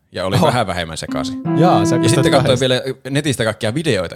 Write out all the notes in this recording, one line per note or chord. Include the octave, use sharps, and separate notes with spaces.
C4
E3 G3 E4 F5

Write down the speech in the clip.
ja olin Oho. vähän vähemmän sekaisin. Jaa, sä Ja sitten katsoin vielä netistä kaikkia videoita.